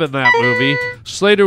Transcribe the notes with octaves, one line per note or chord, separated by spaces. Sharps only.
B5
A#4
B4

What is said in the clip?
in that movie. Slater